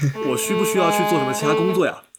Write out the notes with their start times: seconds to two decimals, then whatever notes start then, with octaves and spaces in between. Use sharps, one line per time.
0.14 A3
0.45 A3
0.77 G#3
1.41 A3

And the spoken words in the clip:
我需不需要去做什么其他工作呀？